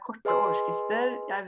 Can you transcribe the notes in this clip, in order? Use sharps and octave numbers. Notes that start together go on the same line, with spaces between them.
G#4 B4 D#5 G#5 C6 E6